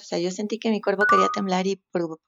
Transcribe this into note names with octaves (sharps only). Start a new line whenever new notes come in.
F#6
D6
D#6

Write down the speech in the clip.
O sea, yo sentí que mi cuerpo quería temblar y,